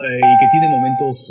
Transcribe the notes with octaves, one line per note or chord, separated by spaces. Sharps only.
G5